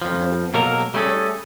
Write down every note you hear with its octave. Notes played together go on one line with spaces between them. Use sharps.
F2 F3
B2 F#3 A#3 A4 A#4
G3 A3 B3 C#4 G#4 A4